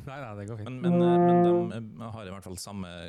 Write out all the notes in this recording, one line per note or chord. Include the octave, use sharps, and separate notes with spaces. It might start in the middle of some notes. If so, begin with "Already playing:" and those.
F3